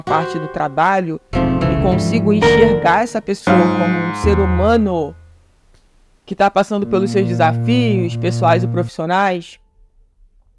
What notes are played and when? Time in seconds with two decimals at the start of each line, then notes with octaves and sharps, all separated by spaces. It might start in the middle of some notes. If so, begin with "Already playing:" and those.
0.07 F#4 G4 C5
1.33 E1 G#2 F3 A3 C4
1.61 E1 C2 C#3 E3 A3
1.92 G#2 F3 G3
2.42 F1 D3 D#3 A#3 D4 A#4
3.47 G#2 F#3 F4
4.24 E2
6.79 A#2
8.07 A#2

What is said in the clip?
parte do trabalho e consigo enxergar essa pessoa como um ser humano que está passando pelos seus desafios pessoais e profissionais